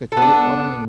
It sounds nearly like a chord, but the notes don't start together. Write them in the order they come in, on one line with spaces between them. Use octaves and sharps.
A4 B3 D4